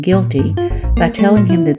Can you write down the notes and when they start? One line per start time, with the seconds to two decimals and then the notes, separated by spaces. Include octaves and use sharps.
0.13 A#2
0.39 G2
0.57 F4
0.70 F#1
0.84 A#1
0.97 A#3
1.19 A3
1.37 A#2
1.50 E4